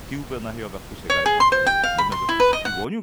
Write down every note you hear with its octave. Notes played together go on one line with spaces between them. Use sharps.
C#5
G#4
C6
C5
G5
F5
B5
C6
E4
B4
D#5
F#5